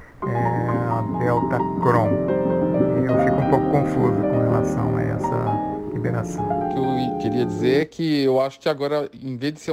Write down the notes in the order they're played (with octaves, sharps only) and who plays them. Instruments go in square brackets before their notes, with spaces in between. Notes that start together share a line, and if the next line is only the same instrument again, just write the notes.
[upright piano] G3 C6
F2 G#5
A#5
D#3
C6
C3
G3 A#5
F2
G#5
D#3
A#5
C3
G3 A#5
F2 A#5
D#3
D5
C3
G3 C5
F2
C5
D#3
D5
C3
C4
D#2 D#5
F5
G3
G5
D#3
C4
D#2
G3
D#3
D5
C4 D#5
D#2
G3
D#3
C4
D#2 A#5
G3
G#5
D#3
G#3
D2
F3
D3
G#3 G#5
D2 F5
G5
F3
G5
D3
G#3
D2
F3
D3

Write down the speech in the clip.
é, a Delta Cron, eu fico um pouco confuso com relação a essa liberação. O que eu queria dizer é que eu acho que agora, em vez de ser